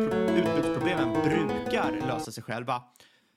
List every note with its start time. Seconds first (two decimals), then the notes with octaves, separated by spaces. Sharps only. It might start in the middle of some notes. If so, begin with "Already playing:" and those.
Already playing: A3
0.11 F#3
0.28 E4
0.46 E3
0.63 E3
0.81 D#3
0.97 E4
1.15 D#3
1.32 G#3
1.49 B3
1.66 B3
1.84 D#4
2.00 D#3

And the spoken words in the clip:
utbudsproblemen brukar lösa sig själva.